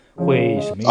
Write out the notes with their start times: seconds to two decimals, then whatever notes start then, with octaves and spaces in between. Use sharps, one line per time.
0.18 C#3 F3
0.57 G#3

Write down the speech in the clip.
会什么意思？